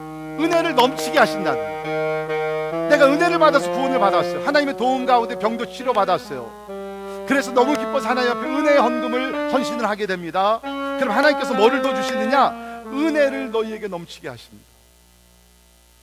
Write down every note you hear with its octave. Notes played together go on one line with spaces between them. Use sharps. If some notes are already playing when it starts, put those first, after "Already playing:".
Already playing: D#3
D#3
D#3
D#3
E3
F3
F#3
B3
G#3
G3
A3
D#4
D4
C#4
C#4
C4
A#3
A3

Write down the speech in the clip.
은혜를 넘치게 하신다는 거예요. 내가 은혜를 받아서 구원을 받았어요. 하나님의 도움 가운데 병도 치료 받았어요. 그래서 너무 기뻐서 하나님 앞에 은혜의 헌금을 헌신을 하게 됩니다. 그럼 하나님께서 뭐를 더 주시느냐? 은혜를 너희에게 넘치게 하십니다.